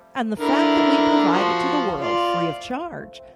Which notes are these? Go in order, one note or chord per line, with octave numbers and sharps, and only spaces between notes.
D3 E4 A#4
F3 F#4
F4 D5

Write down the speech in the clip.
and the fact that we provide it to the world free of charge,